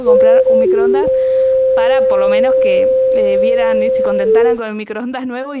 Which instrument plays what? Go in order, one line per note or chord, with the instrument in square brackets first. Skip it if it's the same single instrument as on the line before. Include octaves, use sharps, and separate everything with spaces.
[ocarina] B4
C5
C5
F#4
G#4
G4
C5
A4
A#4